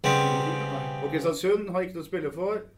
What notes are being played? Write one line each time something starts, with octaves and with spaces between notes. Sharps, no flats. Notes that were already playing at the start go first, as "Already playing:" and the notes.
C#3 G3 B3 C4